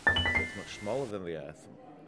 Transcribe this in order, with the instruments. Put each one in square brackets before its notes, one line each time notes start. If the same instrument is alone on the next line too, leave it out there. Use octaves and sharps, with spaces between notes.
[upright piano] A6
F#7
B6
C7